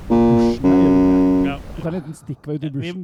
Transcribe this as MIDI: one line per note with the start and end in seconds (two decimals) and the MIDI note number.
0.10 0.50 46
0.64 1.47 42